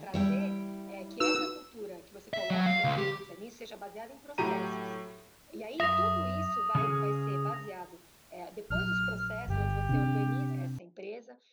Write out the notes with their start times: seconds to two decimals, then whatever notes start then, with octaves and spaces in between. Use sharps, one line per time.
0.14 G3 E4 G5
1.20 D#4 F#4 B4 E6
2.33 E5
2.50 F#3
2.66 F5
2.84 C#2
2.98 G4
4.38 A2 F#3 G4 A#5 D#7
5.80 F#2 E5 D#6 A#6 F7
6.75 C#3 C#4 G#4
8.70 A#1 F#3 F6
9.48 G1 G4
9.89 C3 D4